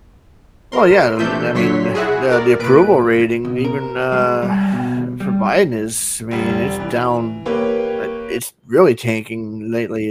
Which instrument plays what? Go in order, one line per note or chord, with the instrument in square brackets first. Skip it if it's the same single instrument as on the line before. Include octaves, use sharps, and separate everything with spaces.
[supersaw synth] A#4 C6
C3 E3 A3 D4 E5 G6
D3 F#3 C#5 C6 B6
E4 F#4 G#4
A#4 D5
A#2 B4 D7
[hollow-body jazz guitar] B2
A#4
G#3
G3
B2
G3
[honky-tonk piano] F1 G3
E3
A#3 G4 B4 C#5 G5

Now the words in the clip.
Oh yeah, I mean the the approval rating even uh, for Biden is. I mean it's down. uh, It's really tanking lately.